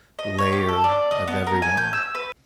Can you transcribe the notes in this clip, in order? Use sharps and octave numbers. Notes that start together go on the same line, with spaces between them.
D#5
C#5
G4
A4
D5
D#5
B3
A#4
G#5
G6
E6
B4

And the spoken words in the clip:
layer of everyone.